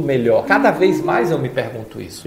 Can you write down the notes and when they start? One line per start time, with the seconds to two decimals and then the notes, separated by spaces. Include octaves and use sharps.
0.45 C#4
0.74 D#4
0.99 F4